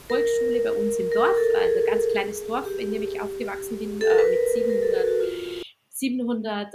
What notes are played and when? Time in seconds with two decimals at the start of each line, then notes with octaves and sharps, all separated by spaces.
0.10 A#4
1.12 A#4
1.37 A4
1.63 G#4
2.65 G4
4.01 A4
4.10 A#4
4.18 B4
4.70 A#4
4.82 A4
4.95 F#4
5.08 F#4
5.20 F4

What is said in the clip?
Volksschule bei uns im Dorf, also ein ganz kleines Dorf, in dem ich aufgewachsen bin, äh, mit 700, 700